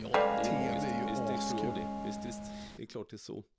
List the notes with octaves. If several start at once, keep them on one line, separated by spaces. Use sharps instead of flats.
G3 G#3 C#4 A4 B4 D5 F5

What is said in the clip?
Ja, det är tv magiskt. är ju visst, jag askul. det. Visst, visst, det är klart det är så.